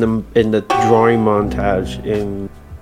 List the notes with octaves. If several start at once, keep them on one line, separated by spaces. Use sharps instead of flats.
F#4 G4
C2 B2